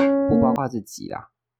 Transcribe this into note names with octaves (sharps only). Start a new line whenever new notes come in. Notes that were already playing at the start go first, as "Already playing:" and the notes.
Already playing: C#4
A#3